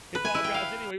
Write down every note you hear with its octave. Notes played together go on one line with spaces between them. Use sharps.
B4
G#5
E4
G5
F5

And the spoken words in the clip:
It's all God's anyway.